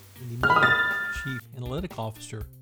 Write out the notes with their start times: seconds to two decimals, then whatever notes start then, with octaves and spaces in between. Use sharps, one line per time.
0.43 F6
0.50 B5
0.56 D#6
0.63 A6